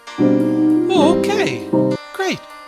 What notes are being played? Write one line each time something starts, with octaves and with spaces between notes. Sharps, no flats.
B2 G3 C4 D4
D#4
D#4
F4
G#2 E3 G3 C4 G4
C3 D#3 G3 C4 D#4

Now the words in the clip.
Oh, okay. Great.